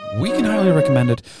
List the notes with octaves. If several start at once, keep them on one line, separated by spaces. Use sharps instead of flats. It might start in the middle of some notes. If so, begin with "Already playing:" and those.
Already playing: D#5
F#3 C4 D#4 C#5